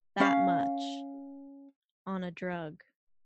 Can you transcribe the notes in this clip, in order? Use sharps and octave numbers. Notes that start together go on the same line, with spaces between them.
C#4 F5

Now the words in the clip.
that much on a drug,